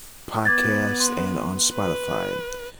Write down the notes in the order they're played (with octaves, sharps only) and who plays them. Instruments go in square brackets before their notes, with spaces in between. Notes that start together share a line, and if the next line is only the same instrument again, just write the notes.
[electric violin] B3 B4 [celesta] D6 G#6 A6
[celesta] C6
[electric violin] B4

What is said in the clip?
Podcasts, and on Spotify.